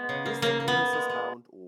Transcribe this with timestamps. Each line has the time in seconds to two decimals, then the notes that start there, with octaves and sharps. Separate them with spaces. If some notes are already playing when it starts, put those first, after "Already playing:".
Already playing: G#3 B3
0.09 C#3
0.26 A#3
0.42 C#3 A#3
0.60 A#3
0.68 B3
0.77 A#3
0.93 G#3
1.10 G#3